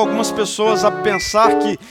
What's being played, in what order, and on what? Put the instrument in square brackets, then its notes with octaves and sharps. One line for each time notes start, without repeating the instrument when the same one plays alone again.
[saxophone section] F3 G#3 C#4
D3 F3 F#4
[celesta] B6 D7
[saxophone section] D4 [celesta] G#4 A4 F#5